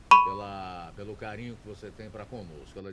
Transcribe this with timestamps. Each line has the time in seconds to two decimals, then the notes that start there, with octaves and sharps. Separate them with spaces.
0.11 B5 C#6 D#7